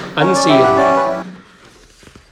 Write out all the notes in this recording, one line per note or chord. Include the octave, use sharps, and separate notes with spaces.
C#4 A#4
D5
E4 G4 E5
F#5
C#4 D5
B4
E4